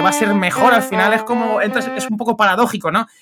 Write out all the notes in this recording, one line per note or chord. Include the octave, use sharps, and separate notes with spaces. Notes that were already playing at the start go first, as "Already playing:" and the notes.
Already playing: D4
C4
A3
B3
C4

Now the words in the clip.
va a ser mejor al final, es como, entonces es un poco paradójico, ¿no?